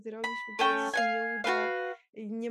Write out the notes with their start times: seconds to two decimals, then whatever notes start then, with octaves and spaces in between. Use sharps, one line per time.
0.24 B5
0.59 A3 C#4 G5
0.94 F5 F#5 G#5
1.44 F#4 G4 B4 F5